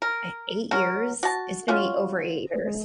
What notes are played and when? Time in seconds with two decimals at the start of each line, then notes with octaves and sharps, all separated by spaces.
0.02 A#4
0.71 F#3 F#4 A#4
1.23 F#4 A5
1.68 C#4 F4 F#4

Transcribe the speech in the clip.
eight years. It's been eight, over eight years mm-hmm.